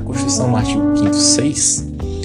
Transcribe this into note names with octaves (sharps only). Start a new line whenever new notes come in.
C#4
C#4
A3
B3
C#4
D4